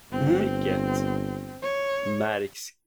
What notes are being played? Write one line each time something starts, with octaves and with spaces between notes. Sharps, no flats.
G1 C4
C#5